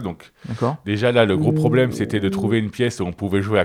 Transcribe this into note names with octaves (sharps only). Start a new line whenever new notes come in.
D#3
A#1
G3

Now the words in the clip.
Donc, déjà là, le gros problème, c'était de trouver une pièce où on pouvait jouer à